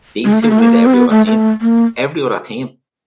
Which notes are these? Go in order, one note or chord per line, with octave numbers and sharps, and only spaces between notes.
G#3
A3
A#3
A3
A#3
C4
B3
A3
A3
A#3